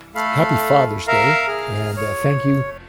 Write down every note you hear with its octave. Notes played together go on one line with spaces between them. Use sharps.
A3 A4 F5 B5
A#4 E5 F5 A#5
G#4 F6
C#5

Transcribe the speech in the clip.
Happy Father's Day, and uh, thank you